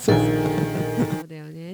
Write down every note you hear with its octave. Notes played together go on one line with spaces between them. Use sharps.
A#1 D#3 A4 G5 G#5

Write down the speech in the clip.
そうそうそうだよね。